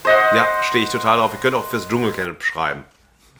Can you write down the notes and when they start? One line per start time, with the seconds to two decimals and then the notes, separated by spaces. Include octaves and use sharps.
0.05 C5 D#5 F#5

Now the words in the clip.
Ja, stehe ich total auf. Ich könnte auch fürs Dschungelcamp schreiben.